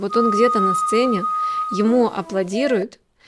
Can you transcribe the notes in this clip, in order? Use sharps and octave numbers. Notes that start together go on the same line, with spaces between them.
D#6
D#6
E4
E5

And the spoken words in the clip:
Вот он где-то на сцене, ему аплодируют,